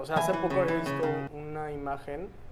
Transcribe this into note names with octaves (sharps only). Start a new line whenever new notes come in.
E3 G#5
E3
C#3
E3
C#3
C#3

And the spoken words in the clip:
O sea, hace poco había visto una imagen